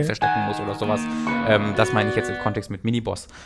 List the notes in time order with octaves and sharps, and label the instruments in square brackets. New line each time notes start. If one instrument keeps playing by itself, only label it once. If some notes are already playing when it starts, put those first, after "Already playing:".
[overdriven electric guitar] D#3 [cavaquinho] F#5 G#5
[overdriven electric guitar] D#3 [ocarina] A#3
[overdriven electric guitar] D#2 C#3 [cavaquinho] B4 C#6
[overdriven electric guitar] B3 [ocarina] F#4
[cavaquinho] D5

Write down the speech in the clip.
Okay. verstecken musst oder sowas. Ähm, das meine ich jetzt im Kontext mit Miniboss.